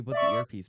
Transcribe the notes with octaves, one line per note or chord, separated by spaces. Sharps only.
D5 E5 C#6